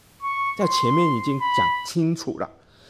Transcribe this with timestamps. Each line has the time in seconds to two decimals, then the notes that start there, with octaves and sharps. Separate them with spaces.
0.23 C#6
0.62 C6
1.41 B5